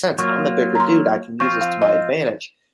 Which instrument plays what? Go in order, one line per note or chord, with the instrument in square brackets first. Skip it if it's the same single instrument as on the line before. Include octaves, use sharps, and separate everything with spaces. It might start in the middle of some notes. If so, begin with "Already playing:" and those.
[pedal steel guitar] F#3 A#3 F4 [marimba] C#6
[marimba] A#5
C6
[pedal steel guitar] F3 C4 F4 [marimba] C#6
[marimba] F5
D#5